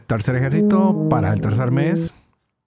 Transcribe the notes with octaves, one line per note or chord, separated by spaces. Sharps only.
F2
G#3
D#3
C2
E3